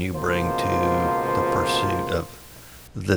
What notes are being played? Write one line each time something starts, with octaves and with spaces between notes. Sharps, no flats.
C#2 B2 F3 A#3 C5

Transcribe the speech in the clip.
you bring to the pursuit of the